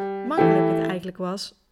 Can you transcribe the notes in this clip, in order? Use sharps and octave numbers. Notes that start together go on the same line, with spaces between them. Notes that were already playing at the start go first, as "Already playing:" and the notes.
Already playing: G3
E3 A3 E4 G4